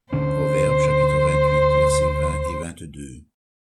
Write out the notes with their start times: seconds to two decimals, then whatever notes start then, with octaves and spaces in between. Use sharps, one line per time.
0.13 D2 D3 C#4 C5